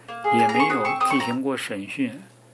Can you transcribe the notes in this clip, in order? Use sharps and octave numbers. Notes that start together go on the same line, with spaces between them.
A#3
G#4
A#3 G#5
A#5
G#4
C#6
F#4 D#6
C4 C#6
C4 D#6
C#6
C4 A#5